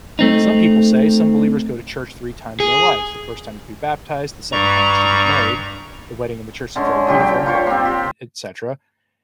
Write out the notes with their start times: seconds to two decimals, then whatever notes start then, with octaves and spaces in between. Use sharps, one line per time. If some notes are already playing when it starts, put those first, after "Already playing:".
0.19 A3 C4 D#4
2.60 G#4
4.52 G2 G3 A#5 C#6
6.76 D3 G#3 C#4
7.07 A#2 F#3 G4
7.20 G5
7.46 A#3 F4 C5 C#5
7.67 A#3 C4
7.85 G4